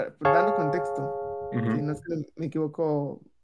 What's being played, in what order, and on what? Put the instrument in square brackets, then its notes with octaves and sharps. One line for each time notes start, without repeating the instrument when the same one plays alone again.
[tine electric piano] G#4 C#5 F5 A5 C#6 F6